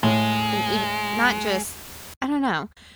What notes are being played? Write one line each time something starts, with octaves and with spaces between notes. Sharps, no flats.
A2 G#3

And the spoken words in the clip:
not just, I don't know,